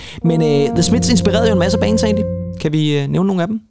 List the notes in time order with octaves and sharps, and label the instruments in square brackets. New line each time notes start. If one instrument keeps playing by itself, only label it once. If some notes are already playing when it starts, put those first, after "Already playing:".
[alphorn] A#3
[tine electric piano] A#1 F#2 F3
[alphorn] C5